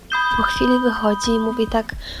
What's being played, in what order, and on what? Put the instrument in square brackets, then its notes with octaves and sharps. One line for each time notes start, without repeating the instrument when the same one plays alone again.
[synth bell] B5 D#6 G6 G7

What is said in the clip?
Po chwili wychodzi i mówi tak,